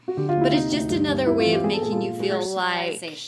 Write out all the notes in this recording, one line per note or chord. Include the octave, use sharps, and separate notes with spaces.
F#4
D3 G4
F4
D#2
E4
C3 D#4
D2
G2
G2
C4 E4
F4
E3
G4
B3 G#4
A4
A#2 G#4
F4
G#3
G#3